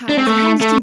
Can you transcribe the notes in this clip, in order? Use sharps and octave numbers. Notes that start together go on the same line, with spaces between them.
D4
C4
A3
A3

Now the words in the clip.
haben, sie haben sich den